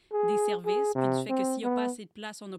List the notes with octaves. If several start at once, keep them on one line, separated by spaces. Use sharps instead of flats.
G#4
G#4
C3
C4
B3